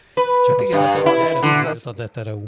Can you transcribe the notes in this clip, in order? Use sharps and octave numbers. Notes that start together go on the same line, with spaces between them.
B4
G2
E4
D3